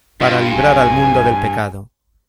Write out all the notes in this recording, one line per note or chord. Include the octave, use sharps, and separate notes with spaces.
G2 F4
B1 G#5